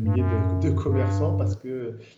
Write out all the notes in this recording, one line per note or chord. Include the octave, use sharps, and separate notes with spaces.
G2
F#2
G2